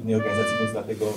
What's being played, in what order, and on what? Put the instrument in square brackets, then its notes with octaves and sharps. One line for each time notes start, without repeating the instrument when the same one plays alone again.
[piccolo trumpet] D5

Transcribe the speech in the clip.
innej organizacji, więc dlatego